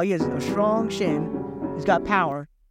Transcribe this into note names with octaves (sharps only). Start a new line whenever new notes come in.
F#1 E2 C#3 F#3 B3
G2 E3 G3
G2 E3 G3
D2 D3 A3 C#4 G4
E1 D2 C#3 G3
F#1 F#2 C#3
B2 G3 C#4 E4